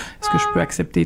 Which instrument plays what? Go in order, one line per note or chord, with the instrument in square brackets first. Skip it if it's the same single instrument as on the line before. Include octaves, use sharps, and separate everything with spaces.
[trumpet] G#4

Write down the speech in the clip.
est-ce que je peux accepter